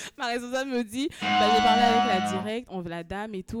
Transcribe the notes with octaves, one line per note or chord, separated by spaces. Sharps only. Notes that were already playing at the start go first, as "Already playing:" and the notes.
G#2 F#5